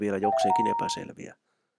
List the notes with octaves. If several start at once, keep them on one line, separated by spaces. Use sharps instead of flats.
G5
E5
F#5
A#5